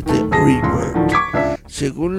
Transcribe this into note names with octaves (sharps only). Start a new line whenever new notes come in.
D#3 A3
G1 G#4 A5 A#6
F1 C#2 C6
A2 D3 D#3 F3
C#6 D6 G#6 B6
C#2 D4 E5 B6